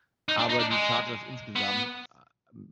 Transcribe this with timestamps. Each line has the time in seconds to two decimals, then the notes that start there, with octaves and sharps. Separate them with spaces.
0.29 D#4
0.39 D4
0.49 D#4
0.60 D4
0.71 G#3
1.56 B3